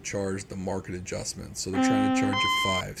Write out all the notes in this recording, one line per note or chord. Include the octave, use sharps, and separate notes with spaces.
C4
C6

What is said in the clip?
charge the market adjustments. So they're trying to charge you five,